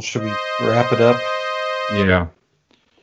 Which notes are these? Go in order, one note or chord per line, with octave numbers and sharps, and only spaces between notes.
C5 D#5